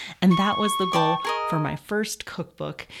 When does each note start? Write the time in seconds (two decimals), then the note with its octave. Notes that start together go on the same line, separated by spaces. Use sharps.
0.31 C#6
0.93 D5 G5 A5
1.24 G#4 A#4 D#5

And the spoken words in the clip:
And that was the goal for my first cookbook,